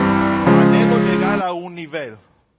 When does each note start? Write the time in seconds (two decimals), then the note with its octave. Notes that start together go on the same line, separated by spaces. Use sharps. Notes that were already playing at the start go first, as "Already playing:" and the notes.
Already playing: G2 E3 G3 C4
0.46 C#3 F3 G#3